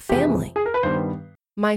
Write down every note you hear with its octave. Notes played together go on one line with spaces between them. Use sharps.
F2 C3 E3 G#3 G4
G#4
A#4
B4
G2 D#3 G3 B3 C5